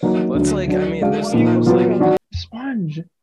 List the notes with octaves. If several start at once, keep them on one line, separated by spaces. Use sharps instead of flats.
F#3 A#3 D#4
D2 D3 F#3
F#3 D4 F#4
G#3 D4 F#4 D5 F5
A#2 F3 A#3 D#4
F#3 B3 F4 B4
D#3 F#3 D4 F#4